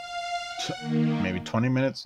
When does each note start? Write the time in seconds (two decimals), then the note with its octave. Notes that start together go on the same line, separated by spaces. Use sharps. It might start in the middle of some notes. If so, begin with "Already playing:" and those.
Already playing: F5
0.45 F#5
0.76 D#3 A#3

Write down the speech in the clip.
t- maybe 20 minutes